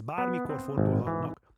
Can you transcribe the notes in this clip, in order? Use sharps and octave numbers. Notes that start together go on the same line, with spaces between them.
B3
C4
G#1
E3